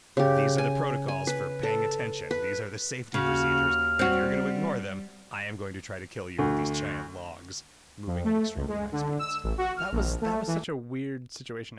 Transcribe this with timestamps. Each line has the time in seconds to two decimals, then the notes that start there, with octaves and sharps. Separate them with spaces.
0.17 C#3 G4
0.58 G#5
1.08 G#5
1.27 B4
1.63 A4
2.31 B4
3.14 D#2 C#3 A#3 F#4 F6
3.99 G3 C4 F#4
6.38 D2
8.07 F2
8.24 A3
8.57 C#2
8.68 G#3
8.92 D3
9.19 E6
9.43 A1
9.58 F#4
9.77 F6
9.92 A#1
10.21 A3
10.47 E3